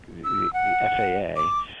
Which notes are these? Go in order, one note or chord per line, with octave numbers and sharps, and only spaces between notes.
E6
F#5
D6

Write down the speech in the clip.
the, the FAA